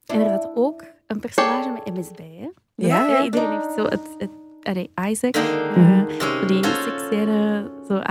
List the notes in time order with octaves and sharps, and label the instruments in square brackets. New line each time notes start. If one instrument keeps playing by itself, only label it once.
[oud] D4 E4
[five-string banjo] G#4 A4 C#5 D5 G5
[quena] E5
[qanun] D4 D#4
[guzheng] D3 D#3 G#3 A#3 D4 D#4
C3 G#3 C#4
C#4 F4 F#4 A4 C5 C#5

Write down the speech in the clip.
En er zat ook een personage met MS bij. Hè? Ja, ja. Iedereen heeft zo het... het allee, Isaac. eh, Mhm. Zo die seksscène, zo